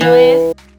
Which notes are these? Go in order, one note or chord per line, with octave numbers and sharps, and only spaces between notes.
E3